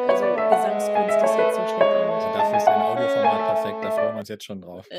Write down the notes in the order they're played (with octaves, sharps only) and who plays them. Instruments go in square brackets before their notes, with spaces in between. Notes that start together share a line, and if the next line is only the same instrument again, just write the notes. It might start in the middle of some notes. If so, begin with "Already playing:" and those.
Already playing: [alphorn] B3
[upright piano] C#5
D5
[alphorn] A3 [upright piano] E5
[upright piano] F#5
[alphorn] G#3
[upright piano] G#5
E5
[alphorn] A3 [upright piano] C#5
[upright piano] B4
[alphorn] A3
[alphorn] G#3 [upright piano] C#5
[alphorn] A3
[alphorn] G#3 [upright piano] A5
[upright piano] G#5
[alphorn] A3 [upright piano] F#5
[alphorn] C#4
[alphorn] A3 [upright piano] G#5
[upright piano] E5
[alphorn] A3
[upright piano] E5
D5